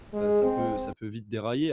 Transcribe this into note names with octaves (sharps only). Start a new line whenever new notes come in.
G#3
C4